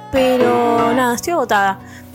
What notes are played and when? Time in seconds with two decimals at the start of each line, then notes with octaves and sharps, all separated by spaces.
0.16 B1 F#5 F7
0.40 A2 A3 F4
0.62 D4
0.78 C#2 E5